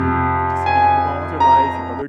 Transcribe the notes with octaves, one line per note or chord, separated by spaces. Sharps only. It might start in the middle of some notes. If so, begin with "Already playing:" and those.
Already playing: F2 C3
G#5
A#5